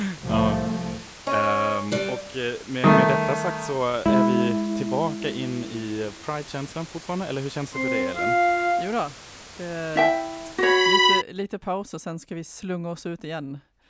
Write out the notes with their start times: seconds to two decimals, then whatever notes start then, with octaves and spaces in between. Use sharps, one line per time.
0.22 C2 A2 F3 A3
1.27 C#4 D#5
1.92 G2 G3
2.84 D#3 G3 A3
4.06 G#3 E4
7.74 C4 C6
8.15 F4 F5
9.96 E4 E5 G5
10.58 F#4 C#5 B5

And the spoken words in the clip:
Ja. Ehm, och eh, med, med detta sagt så är vi tillbaka in i Pride-känslan fortfarande, eller hur känns det för dig Ellen? Jo då, det lite, lite paus och sen ska vi slunga oss ut igen